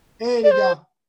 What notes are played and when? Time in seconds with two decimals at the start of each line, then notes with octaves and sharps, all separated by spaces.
0.43 D5
0.50 C5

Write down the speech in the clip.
Hé les gars,